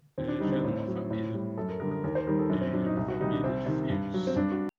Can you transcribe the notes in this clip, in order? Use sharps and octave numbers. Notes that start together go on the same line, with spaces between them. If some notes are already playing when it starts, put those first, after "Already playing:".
D#2 C4
D4
D3 G3 D#4
C4
A2
F#3
A2
G3
F#2 A4
A#4
D3 G3 A#4
A#4
D#2 A#4
C5
D#3 G3 A#4
A4
F#2 D4
C4
F#3 D4
D#4
C2 D#4
F#4
C3 D#3 G3 D#4
D4
C2 C4
C3 D#3
G2
F#3
C4
G2 D4
F#4